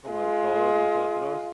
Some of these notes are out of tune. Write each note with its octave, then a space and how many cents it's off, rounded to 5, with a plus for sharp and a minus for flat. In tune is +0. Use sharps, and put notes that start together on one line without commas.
G#3 +25 F4 +0